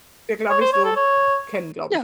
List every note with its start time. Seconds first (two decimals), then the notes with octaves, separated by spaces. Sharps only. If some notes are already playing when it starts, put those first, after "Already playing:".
0.49 C#5
0.61 C5
0.73 C#5
0.84 A4
0.96 C#5